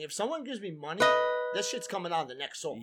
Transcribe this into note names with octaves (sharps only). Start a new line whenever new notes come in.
B4 D#5